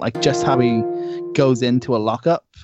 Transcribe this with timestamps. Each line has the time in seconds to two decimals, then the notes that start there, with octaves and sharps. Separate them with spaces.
0.15 D#3 F3 F4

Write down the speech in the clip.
Like, just how he goes into a lockup